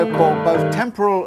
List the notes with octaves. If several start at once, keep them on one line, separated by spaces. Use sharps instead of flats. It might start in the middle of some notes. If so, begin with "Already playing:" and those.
Already playing: A3
G2 D#3
G2 D#3